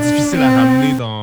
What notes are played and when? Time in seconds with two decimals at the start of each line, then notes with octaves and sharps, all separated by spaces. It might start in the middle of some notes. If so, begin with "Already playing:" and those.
Already playing: D4
0.35 C4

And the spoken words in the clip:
difficile à ramener dans,